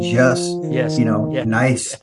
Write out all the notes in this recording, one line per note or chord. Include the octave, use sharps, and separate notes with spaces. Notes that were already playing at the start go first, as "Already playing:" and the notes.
Already playing: F3
D#3